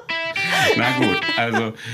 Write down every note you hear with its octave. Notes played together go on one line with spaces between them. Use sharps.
E4
G4
E4
D4
G4
E4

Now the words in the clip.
Na gut, also